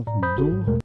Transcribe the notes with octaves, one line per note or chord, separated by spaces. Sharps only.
A2 D5 A#5
C5 B5 D#6 G6
G#1 F#4 A4
G#2
E2 B2 G#3 A3 A#4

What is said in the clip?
Du